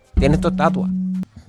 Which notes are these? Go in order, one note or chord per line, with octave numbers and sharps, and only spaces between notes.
F#3